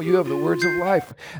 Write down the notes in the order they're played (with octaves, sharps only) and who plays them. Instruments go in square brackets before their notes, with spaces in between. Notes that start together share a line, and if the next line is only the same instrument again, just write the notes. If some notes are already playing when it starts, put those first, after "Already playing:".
[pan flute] G4
F4
[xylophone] G6 C7
[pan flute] F#5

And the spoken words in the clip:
You have the words of life.